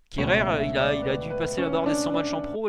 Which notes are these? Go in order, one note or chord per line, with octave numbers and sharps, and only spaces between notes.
C#2 B2 A3 C#5
E5
E5
D5
B4
B4
C#4
D4
D4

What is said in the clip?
Kerrer, euh, il a, il a dû passer la barre des 100 matchs en pro